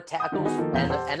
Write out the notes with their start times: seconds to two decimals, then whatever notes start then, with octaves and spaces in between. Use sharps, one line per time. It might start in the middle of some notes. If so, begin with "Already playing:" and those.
0.18 F#5 D#6 G6
0.32 D3 D#3 G3
0.45 B3 D#4 F#4 G#4 D#5
0.58 D#3 F3 A#3 A4
0.73 D#1 E2 A#2 E3 F5 G6
0.90 G4 C5 F#5 A5 E6